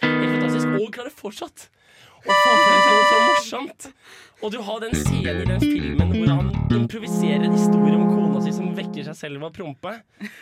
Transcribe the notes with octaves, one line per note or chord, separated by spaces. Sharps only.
D#3 B3
D5 B5
D2
F1
F2
A#1
D4
D2
F2
A3
C#3
C2
D1
A#2
F3 G#3